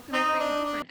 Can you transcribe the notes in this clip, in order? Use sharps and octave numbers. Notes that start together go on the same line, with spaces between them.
C4 D#4
D4
D4